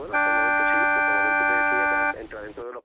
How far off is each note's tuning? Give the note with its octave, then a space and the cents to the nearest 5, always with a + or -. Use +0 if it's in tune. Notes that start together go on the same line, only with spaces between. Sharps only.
D4 +0 G5 +0